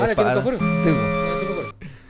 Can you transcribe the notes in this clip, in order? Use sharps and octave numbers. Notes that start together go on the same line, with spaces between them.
C#3 E3 G#3 D6